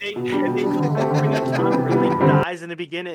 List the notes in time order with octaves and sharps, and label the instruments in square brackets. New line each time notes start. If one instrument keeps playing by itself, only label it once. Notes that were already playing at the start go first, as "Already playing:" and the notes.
[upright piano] B2
G3 D4
B2
G3 D4
D3
A3 C4 G4
D3
A3 C4 G4
C3
E3 G3 B3
C3
E3 G3 B3
G2
D3 G3 C4